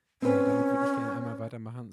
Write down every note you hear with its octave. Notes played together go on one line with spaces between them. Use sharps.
C4 C#4 B4